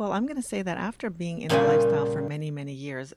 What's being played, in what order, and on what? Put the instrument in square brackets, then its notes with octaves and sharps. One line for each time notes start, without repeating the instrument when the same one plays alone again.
[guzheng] A#2 C#3 G3 A#3 F4 G#5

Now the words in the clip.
Well, I'm going to say that after being in the lifestyle for many, many years,